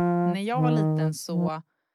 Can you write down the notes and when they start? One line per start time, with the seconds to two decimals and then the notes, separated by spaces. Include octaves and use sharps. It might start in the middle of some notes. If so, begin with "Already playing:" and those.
Already playing: F3
0.55 D#3
1.30 F3